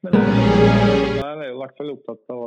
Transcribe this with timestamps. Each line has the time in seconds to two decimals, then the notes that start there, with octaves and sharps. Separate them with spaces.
0.13 A#1 G3 G#3 B3 C#4 G#4 A#4